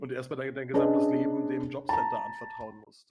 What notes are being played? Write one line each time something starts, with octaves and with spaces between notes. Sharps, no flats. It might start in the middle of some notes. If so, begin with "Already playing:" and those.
C#4 D4 G#4 B4 D#5
A5 A#5